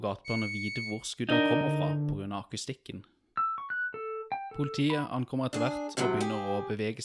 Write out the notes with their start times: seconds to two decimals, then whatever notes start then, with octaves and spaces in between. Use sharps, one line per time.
0.24 C#7
1.29 D4 D#4 A#4
1.61 D3
3.37 E6
3.58 C#6
3.70 F#6
3.94 A4
4.32 G5
4.51 A4
4.90 B5
5.53 D4 G#4
5.97 F#2 A2 C3 F#3
6.20 G4 G#4